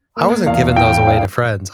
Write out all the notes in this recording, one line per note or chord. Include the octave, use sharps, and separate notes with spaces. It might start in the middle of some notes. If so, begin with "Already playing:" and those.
A#3
E2 F5
E3 G5
D4 F5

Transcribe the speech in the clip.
I wasn't giving those away to friends.